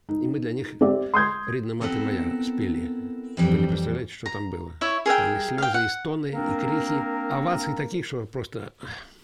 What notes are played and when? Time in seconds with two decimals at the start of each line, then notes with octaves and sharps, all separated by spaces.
0.09 D#4
0.81 C4 G4 D5 E5
1.14 C6 D#6 G6 G#6
1.81 B3 C4 E4 A4 A#4
3.37 F2 E3 G3 C4
4.26 A#5
4.81 E4 C#5 E5
5.06 G#4 A#4 E5 G5
5.58 F5 G5
5.74 F#5
6.34 A#3 C4 D4 A#4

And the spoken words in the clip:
И мы для них «Ридна маты моя» спели. Вы не представляете, что там было. Там и слезы, и стоны, и крики. Овации таких, что просто...